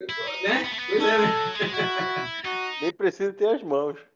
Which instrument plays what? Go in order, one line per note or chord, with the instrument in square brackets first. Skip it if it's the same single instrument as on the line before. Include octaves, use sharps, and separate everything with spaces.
[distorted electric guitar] E4
D#4
B3
A3
B3
[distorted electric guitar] C#4 [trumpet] A4
[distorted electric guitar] G#3
F#3
G#3
[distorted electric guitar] E4 [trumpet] F#4
[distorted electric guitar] D#4 [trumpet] F#4